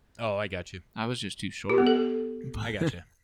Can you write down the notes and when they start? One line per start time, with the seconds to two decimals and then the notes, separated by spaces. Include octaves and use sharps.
1.70 G4
1.78 B3
1.87 A4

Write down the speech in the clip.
Oh, I got you. I was just too short. I got you.